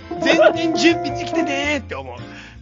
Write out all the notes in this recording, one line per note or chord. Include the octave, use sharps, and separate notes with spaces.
F4
E4
F4
F4
E4
F4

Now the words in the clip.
全然準備できてねーって思